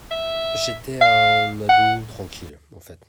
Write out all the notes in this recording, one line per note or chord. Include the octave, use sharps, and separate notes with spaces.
E5
F5
F#5